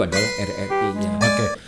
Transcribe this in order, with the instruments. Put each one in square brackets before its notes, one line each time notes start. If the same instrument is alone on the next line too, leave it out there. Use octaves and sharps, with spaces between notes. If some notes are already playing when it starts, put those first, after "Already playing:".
[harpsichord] B4 C6
[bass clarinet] G4
G#3
[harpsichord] D5 G#5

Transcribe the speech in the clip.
adalah RRI-nya. Oke,